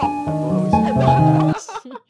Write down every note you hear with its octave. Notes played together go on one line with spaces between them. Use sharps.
D4 G#5
D#3
F#3
A3 G#5
C3
G#5
D#3